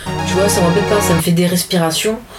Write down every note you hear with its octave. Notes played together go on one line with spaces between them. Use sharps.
F#2 D#3 F#3 A#5
G#5
A#4 A#5
F#2 D#3 F#3 C#5 C#6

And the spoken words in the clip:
tu vois, ça m'embête pas, ça me fait des respirations